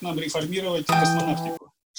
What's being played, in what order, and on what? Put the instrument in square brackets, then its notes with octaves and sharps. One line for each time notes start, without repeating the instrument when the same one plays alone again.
[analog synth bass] E3 [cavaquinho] G5 D#6